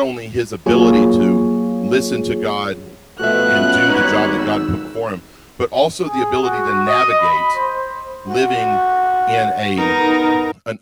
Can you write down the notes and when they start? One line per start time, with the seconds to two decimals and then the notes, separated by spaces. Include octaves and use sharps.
0.66 F#3 A#3 F4 G#4 C#5
3.19 B2 F3 A3 B3 F#4 E5 F#6
3.56 C#4
3.88 G#1 G3 D#4 B4 C#5
4.38 E6
6.05 G#4
6.42 F#4
6.88 D#5
7.21 B5
7.56 C5
8.28 F#4
9.78 B3 D#4 A#4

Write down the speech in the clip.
only his ability to listen to God and do the job that God had put before him, but also the ability to navigate living in a an